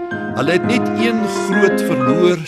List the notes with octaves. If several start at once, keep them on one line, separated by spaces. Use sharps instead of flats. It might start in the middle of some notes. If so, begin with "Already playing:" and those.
Already playing: F4
G#2 G6
G#2
F4
G#2
F4
F4
G3
F4
G#3 G#6
C4
C4
D#6
G#3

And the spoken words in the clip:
Hulle het net een groot verloor